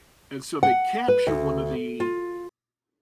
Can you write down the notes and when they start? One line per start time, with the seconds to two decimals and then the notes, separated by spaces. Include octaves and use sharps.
0.63 F#5
1.08 B4
1.27 D2
2.00 F4